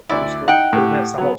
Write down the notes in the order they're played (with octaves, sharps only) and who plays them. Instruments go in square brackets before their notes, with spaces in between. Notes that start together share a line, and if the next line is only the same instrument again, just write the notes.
[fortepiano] D2 D5 E6 [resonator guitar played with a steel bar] E4
[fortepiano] D#4 [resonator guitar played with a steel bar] F#5 G5
[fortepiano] A2 G4
F#3 B3